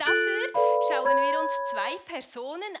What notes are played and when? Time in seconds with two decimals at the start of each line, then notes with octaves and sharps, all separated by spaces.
0.06 F4 A4 F#6 A6 D7 F#7
0.54 A4 B4 D5 F5 B5
1.05 C#5 B5 G#6